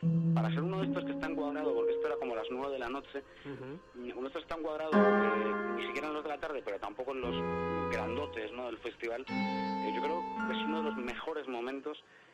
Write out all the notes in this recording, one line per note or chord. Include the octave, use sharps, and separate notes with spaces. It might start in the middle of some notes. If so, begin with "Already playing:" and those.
E3
C#4
A#4
G#3 F4 G4
F2 G#4 B4
G3 C4 A4 A#4 A5
A3 F6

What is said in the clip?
para ser uno de estos que está encuadrado, porque esto era como las 9 de la noche, uno de estos está encuadrado eh, ni siquiera en los de la tarde, pero tampoco en los grandotes ¿no? del festival, eh, yo creo que es uno de los mejores momentos